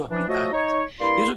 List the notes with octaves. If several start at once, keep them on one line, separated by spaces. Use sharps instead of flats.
E3 F3 D4
F3 F#3 A3 F#4 A4 D#5
D#4 C#5
G2 A#3 E4 D5 C6